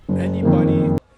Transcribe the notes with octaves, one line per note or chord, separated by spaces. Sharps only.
F#1
F2 D#3 A#3